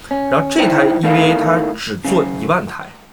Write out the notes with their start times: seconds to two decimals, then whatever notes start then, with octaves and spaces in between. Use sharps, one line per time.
0.11 C#4
0.58 D#4 E4 C5 E5 G5
1.03 A3 D#4 E4 A4 A#4 F5
2.05 F#2 C#3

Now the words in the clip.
然后这台 EVA 它只做一万台，